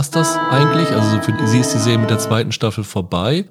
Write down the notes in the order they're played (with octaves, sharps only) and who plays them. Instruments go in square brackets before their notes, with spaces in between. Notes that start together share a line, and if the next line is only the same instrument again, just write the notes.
[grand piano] E3 [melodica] E4
[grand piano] D#3
[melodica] E4
[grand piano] E3
[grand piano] E3 [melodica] A4
[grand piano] C#3
C3
[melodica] D#5
[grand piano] C#3
[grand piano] D#3 [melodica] E4
[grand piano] D#3 [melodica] E4
[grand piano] C#3 [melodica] A4
[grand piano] C3 [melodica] D#5
[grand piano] C3 [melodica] G#3
[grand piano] A2 [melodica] A4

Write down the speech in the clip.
es das eigentlich. Also für sie ist die Serie mit der zweiten Staffel vorbei.